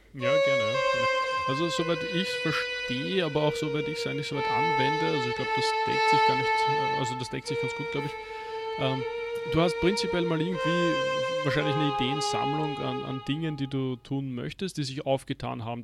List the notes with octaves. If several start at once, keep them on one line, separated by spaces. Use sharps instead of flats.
C#5
C5
C5
B4
A#4
A4
A4
A4
A4
A#4
A4
A4
A#4
C5
G#4
G#4
G#4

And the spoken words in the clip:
Ja, gerne, gerne. Also soweit ich es verstehe, aber auch soweit ich es eigentlich soweit anwende, also ich glaube, das deckt sich gar nicht, äh, also das deckt sich ganz gut, glaube ich. Ähm, du hast prinzipiell mal irgendwie wahrscheinlich eine Ideensammlung an, an Dingen, die du tun möchtest, die sich aufgetan haben.